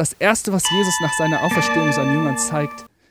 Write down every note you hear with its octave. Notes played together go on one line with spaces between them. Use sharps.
A5 B5
A#3 D5